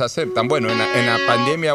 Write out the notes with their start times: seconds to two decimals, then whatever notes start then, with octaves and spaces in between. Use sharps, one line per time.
0.22 F#4
0.69 C#4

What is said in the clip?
aceptan. Bueno, en la, en la pandemia